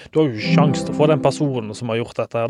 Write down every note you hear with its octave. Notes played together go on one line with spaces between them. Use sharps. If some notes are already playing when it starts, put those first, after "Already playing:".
E3 G3 C4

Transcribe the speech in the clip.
Du har jo ikke sjanse til å få den personen som har gjort dette her,